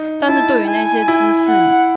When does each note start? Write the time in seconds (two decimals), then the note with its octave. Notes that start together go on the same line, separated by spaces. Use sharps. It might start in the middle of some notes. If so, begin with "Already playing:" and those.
Already playing: D#4
0.28 E4 A5
0.68 G#5
1.08 E4
1.48 F#5